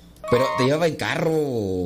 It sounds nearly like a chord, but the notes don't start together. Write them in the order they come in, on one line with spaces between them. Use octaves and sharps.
D#5 C#6 C6 A#5